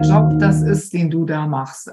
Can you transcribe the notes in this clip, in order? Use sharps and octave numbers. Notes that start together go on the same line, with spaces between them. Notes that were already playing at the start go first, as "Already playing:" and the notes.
Already playing: D#2 D#3 F5
D#3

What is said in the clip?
Job das ist, den du da machst.